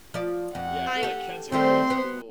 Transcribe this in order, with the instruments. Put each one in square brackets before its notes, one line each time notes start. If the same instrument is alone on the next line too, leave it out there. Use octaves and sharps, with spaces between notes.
[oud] F3 D5
[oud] F2 [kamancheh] F#5
[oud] G4 A4
[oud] D#3 G3 A3 [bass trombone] C4 [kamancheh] C5 C6
[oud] B3